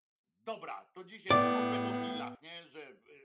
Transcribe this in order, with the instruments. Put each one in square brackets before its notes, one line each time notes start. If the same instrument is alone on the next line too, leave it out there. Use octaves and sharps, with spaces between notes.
[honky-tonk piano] A2 [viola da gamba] B3 [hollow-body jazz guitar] D5 [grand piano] D6